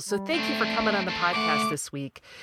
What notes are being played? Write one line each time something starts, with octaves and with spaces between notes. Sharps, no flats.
G3
A3 C4 D4
A4 C5
C#2 A3 F#5 D6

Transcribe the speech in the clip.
So thank you for coming on the podcast this week.